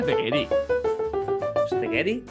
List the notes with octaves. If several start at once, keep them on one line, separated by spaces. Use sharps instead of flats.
B4
A4
D5
C#5
B4
A4
A4
G4
G4
D5
D5
F#4
E4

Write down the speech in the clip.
es de Gary. ¿Es de Gary?